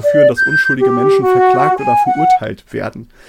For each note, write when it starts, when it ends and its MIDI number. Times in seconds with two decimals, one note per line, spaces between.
0.03 0.27 74
0.37 0.72 91
0.80 1.21 67
1.21 1.75 66
1.77 2.02 80
2.06 2.32 78